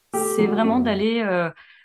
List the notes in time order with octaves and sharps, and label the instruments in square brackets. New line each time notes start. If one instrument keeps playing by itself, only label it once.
[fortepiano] A3 G4
F#3
F#2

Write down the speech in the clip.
c'est vraiment d'aller